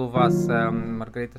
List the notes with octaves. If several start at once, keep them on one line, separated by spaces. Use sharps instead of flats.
D#3 F#3 A#3 F4